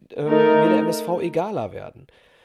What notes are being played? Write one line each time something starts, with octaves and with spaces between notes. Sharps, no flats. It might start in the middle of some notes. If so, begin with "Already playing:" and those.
A3 D#4 A#4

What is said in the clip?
ähm, mir der MSV egaler werden.